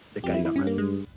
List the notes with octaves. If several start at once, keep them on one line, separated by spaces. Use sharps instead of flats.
F2 G4
E4
E4
G2 C#4
A#3
G#3